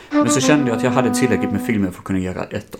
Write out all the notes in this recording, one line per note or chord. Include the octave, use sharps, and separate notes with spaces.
D4
D4
C4
B3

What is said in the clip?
Men så kände jag att jag hade tillräckligt med filmer för att kunna göra ett